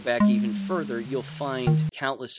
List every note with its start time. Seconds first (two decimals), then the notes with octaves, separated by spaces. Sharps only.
0.20 G#3
0.58 G3
0.82 G#3
1.06 C#3
1.14 D#3
1.22 C#3
1.30 D#3
1.67 D#3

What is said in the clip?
back even further, you'll find countless